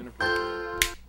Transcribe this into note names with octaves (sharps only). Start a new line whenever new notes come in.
F4 A4 C5 G5 G6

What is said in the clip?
Inappropriate.